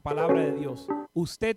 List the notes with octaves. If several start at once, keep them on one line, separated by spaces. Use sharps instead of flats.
A4
B4
C#4 F#4 A4 C#5
D4 G4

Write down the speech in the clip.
palabra de Dios. Usted